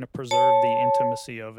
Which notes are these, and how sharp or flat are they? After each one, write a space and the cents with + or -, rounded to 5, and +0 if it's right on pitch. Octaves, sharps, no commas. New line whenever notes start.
C#5 +0 A5 +0